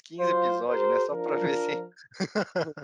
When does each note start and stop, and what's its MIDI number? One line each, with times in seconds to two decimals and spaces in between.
0.20 0.59 54
0.20 0.59 65
0.20 0.59 72
0.68 1.04 66
0.68 1.04 68
0.68 1.04 70
0.68 1.04 72
1.12 1.83 53
1.12 1.83 62
1.12 1.83 70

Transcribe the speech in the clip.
15 episódios, né? Só pra ver se,